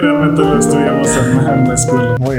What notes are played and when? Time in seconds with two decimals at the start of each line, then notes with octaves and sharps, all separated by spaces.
0.02 D4
0.21 E3
0.39 G4
0.54 A#3
0.69 A#4
0.86 D#5
1.05 A#4
1.19 A#2
1.32 D#3
1.48 F5
1.72 B2
1.88 B4